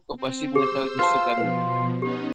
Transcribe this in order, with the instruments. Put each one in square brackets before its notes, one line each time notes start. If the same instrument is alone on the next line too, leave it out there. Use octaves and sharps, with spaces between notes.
[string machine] C4
[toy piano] G4 G#4 [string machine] C5 E6
[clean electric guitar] F4 [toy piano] B4 A5
[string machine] B2 F3 [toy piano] B4 C5
[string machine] B3 C#4 D#4 [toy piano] G4